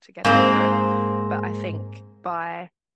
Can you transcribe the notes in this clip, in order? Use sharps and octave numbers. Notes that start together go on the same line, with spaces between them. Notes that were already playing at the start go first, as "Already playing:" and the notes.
G#2 A#3 C4